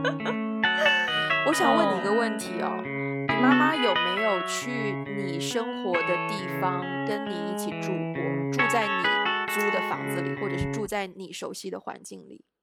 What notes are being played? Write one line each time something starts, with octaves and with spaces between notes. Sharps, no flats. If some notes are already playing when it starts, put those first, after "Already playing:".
Already playing: D#3 C#4
A3
F#3 F#5 A5
F#5 A5
D#3 D#5 F#5
C#5 E5
C#4 B4 D#5
A3
F#3
C#3
C#3 E4 G#4
F#4 A4
B3 G#4 B4
B4 D#5
F#3 C#5 E5
C#3
C#3
B3
E3 A4 C#5
C#3
C#4
G#3
E3
C#3
C#4 A4 C#5
A4 C#5
G#3 G#4 B4
F#4 A4
G#3 F#4 A4
C#3
C#3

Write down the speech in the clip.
我想问你一个问题哦。你妈妈有没有去你生活的地方跟你一起住过？住在你租的房子里，或者是住在你熟悉的环境里？